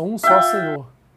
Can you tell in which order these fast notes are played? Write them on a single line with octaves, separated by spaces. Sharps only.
E5 G5 F4